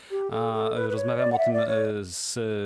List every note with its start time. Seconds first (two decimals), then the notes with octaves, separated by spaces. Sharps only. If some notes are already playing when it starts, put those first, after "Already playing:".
0.11 G4
0.31 A4
0.53 A4
0.75 B4
0.90 B4
0.96 C#5
1.18 D5
1.32 F#5
1.38 E5
1.53 D5
1.67 C#5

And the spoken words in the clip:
A e, rozmawiam o tym e, z